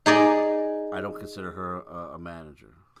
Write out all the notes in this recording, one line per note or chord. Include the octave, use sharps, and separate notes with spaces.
D#4 G#4 D5 D#5